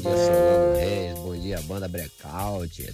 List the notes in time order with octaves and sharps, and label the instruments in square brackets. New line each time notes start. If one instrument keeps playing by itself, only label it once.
[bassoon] F3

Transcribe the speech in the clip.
dia, É. Solano Reis. Bom dia, Banda Breakout.